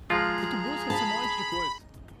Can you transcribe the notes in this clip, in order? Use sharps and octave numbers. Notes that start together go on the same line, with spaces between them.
F3 G#3 F4 G#4 A#5
A5 B5